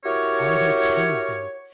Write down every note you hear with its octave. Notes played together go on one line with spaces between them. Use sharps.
E4 F#4 G4 A#4 C#5